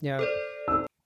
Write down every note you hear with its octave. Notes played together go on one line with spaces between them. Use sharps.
A4 C5 D5
E6